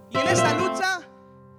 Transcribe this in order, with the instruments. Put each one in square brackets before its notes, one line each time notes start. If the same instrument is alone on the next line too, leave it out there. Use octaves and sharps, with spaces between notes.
[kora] C4 E5
A#2 F5
C5 E5
A3
C4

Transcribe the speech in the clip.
Y en esa lucha